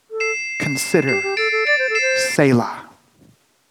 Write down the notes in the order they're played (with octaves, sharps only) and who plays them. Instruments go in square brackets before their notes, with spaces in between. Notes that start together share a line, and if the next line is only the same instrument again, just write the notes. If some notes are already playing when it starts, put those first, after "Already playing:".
[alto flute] A4
[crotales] C7 E7
[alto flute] G4 [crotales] C7 E7
[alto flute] G4
[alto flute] A4 [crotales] A6 D7
[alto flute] A4
[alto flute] D5 [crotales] A6 D7
[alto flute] C5
A4
[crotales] C7 E7
[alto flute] C5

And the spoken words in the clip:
Consider. Selah.